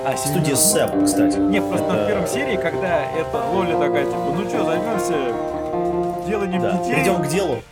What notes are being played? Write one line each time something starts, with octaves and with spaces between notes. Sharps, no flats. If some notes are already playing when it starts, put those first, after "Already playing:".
Already playing: C3
C4
D#3
D#3
C4
G2
G2
G2
G3
D#3
D#3
C3
C3
C3
C3
C4
C4
A#3
A#2
F3
A#2
F3
A#3
D#3
C4
F4
C4
D#3
D#3
F3
F3
F3
G4
F3
F3
F3
D#4
G4